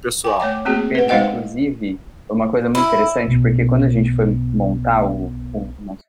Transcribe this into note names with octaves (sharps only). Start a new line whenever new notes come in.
G5 G#5
A3 C#5 G5 D6
A3 A#3 C4 F#4 G#4
B4 F#5
G#3 D#4 C5 D#5 F#5 G5
E4
B1 B2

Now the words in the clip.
pessoal? Pedro, inclusive, uma coisa muito interessante, porque quando a gente foi montar o, o, o nosso